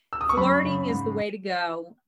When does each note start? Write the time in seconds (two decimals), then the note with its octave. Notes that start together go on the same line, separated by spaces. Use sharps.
0.13 E6
0.21 D#6
0.29 C#6
0.37 F#2 B5
0.63 C#3
0.88 G#2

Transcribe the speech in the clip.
Flirting is the way to go.